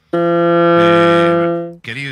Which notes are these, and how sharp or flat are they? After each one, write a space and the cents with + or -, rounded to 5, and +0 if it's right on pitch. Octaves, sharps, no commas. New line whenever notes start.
F3 -45